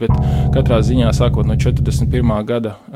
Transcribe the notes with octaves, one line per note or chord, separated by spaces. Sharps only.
E1 C#2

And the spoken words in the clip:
Bet katrā ziņā, sākot no 41. gada